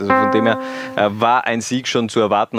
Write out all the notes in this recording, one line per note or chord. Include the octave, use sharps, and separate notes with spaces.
C4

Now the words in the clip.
Also von dem her äh, war ein Sieg schon zu erwarten.